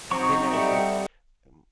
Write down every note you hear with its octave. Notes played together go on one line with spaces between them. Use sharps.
F#3 C4 D#4 C#6
G3 A4 E5 F#5